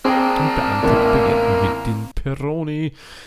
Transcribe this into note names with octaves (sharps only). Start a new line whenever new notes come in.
A#3 C4 D4 G#4 G5 A#5
A1 E3 B3 E4 A#4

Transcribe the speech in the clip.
Und bei Antep bewerten wir den Peroni